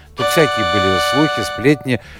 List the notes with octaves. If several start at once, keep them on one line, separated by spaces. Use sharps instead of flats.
D5 F#5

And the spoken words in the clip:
Тут всякие были слухи, сплетни.